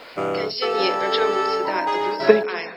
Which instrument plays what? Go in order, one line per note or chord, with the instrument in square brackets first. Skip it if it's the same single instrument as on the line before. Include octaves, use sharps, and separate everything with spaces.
[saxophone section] G2 B2 E3
[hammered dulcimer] F3 E5 [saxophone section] G4 A4
[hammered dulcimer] C#3 G3
D#4 A#5 B5
[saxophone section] G#4
[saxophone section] C#3 F#3 E5 [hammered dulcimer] E4 G#5